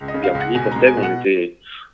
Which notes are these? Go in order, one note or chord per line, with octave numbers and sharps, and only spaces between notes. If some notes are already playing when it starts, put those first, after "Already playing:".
Already playing: C#2
D#5
C#3
F5
C#2
F#5
B2 G#5
G#3 A#5
G#5
B2
F#5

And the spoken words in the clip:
Birmanie, pour Sèvres, on était